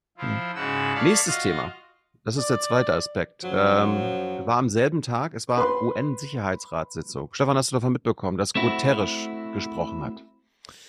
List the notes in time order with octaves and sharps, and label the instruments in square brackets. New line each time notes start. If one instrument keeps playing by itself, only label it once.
[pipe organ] F3 E4 F4
G#2 C#3 E4 F#4 F#5 E6
A4 C#5 D5 F5 A5 B5
F4 F#4 D#5 F5
[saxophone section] D5
F#2 F3 F#3
[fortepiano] B4 C6
[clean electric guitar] A3 C4 E4 F#4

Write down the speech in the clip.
Mhm. Nächstes Thema. Das ist der zweite Aspekt. Ähm, es war am selben Tag, es war UN-Sicherheitsratssitzung. Stefan, hast du davon mitbekommen, dass Guterres gesprochen hat?